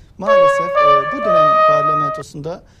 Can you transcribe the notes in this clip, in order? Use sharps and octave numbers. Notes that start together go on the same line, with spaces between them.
C#5
D5
D#5